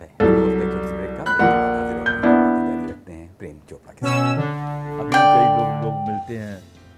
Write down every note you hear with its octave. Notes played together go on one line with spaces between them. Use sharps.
C2 F#3 A4
B5 F#6
A#1 A#3 F#5
G6
B3 D4 E4
B2 C#4 E6
D3
D5 G5